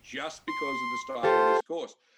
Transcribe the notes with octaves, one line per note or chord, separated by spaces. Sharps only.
C6
F4 G4 A4 C5